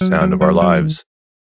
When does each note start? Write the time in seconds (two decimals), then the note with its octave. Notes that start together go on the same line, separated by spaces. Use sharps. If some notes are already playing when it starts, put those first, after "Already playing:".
0.01 F#3
0.21 F#3
0.41 F#3
0.62 F#3
0.72 F3
0.82 D#3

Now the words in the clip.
sound of our lives